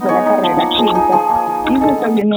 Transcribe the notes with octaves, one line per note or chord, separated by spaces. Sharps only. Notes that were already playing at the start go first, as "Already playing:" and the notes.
Already playing: B3 D#4 D#5
G#3 C#5
D#4
F3
A#3
F3 G#4
D#4 G#4
F3 G#4
A#3
F3
D#4
G#3 A4
B3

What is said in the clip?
fue la carrera quinta, y se está haciendo